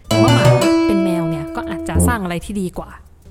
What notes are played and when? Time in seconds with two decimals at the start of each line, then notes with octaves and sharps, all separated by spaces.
0.11 A2 E4
0.27 A#2 D4
0.44 B2 D#4
0.61 E4
1.95 F2